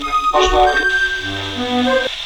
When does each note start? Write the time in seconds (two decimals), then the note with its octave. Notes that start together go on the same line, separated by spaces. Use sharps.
0.02 D#6
0.33 F#4
0.66 G6
1.20 G2
1.57 B3
1.86 C5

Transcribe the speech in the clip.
można